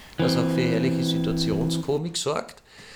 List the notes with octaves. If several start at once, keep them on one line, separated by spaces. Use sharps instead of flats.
E3 C4